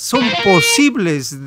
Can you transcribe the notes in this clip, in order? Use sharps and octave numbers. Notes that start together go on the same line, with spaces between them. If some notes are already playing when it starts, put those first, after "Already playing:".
B4
A3
C5
F4
A#4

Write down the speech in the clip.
son posibles